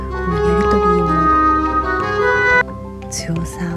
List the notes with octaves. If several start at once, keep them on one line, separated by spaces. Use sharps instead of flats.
F#4
G#4
D#4
F#4
G#4
B4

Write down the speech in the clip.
このやり取りの強さ